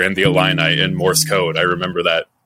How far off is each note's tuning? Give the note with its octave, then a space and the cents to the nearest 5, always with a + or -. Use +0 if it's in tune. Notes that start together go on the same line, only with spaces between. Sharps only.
D#3 +5 C#4 +0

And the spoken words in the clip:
and the Illini in Morse code. I remember that